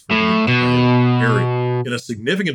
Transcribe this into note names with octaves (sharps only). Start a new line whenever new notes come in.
A2
B2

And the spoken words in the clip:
for the entire area. In a significant